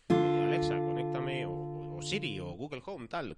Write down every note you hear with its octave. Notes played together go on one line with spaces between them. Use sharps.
D3 F4